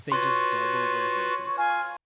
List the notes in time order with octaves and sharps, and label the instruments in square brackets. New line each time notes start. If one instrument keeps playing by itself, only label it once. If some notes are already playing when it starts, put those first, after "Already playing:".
[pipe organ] F4 F#4 B4 [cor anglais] C#5 [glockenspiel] C6
[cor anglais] F4 [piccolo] G#5